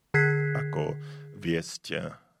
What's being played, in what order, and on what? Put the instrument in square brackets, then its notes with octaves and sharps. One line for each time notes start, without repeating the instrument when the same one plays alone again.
[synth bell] D3 G#4 F#6 G#6 B6 C7